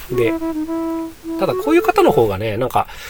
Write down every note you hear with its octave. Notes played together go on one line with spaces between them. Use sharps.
F#4
E4
E4
D#4
E4
E4
F#4
A4
A4
A4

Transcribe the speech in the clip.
で、ただこういう方の方がね、なんか、